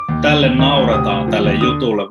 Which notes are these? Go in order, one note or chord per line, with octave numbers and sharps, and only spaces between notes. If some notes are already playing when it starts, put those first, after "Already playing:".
Already playing: D6
D#2
D3
D#2
D#3
D2
C3 D#6
D2
F3
D#2
D3 D#6